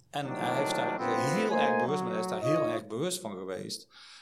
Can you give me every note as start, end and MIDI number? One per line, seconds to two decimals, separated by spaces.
0.24 0.94 39
0.24 0.94 45
0.24 0.94 51
0.24 0.94 53
0.24 0.94 54
0.24 0.94 62
0.97 1.43 31
0.97 1.43 53
0.97 1.43 59
0.97 1.43 60
1.49 1.85 57
1.49 1.85 58
1.49 1.85 63
1.49 1.85 72
1.49 1.85 80
1.86 2.37 54
2.41 2.75 63
2.41 2.75 65
2.41 2.75 73
2.41 2.75 75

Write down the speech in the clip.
en hij heeft daar heel erg bewust, hij is daar heel erg bewust van geweest.